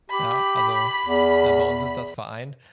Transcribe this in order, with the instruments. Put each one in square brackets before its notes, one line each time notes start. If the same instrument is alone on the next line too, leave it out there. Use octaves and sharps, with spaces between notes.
[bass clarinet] G4 [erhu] B5
[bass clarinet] E2